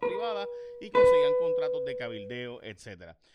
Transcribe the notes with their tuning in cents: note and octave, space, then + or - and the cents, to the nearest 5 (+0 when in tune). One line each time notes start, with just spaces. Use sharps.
B4 -40
B4 +20